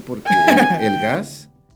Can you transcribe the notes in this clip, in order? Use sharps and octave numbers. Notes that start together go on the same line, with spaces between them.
G#5
G5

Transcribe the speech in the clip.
Porque el, gas,